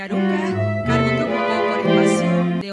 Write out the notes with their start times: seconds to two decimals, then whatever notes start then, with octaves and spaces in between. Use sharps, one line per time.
0.10 G3 F4 F#4
0.51 G#2 E5
0.83 E2 C3 A#3 A4 E5
1.28 A3 F4 G#4 B4 D5
1.80 E3 G#3 A3 G4 C5 D5
2.16 F3 A3 C4 F4